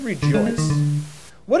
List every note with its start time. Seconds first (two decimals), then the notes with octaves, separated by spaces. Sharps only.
0.23 D3
0.34 G#3
0.46 A#3
0.58 D#3
0.70 D3